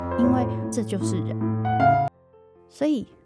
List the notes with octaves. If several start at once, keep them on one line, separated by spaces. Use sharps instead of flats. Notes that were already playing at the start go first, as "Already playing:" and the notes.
Already playing: F2
C5
A2 C#5
A2
A2
A2
F#5
C#3 F5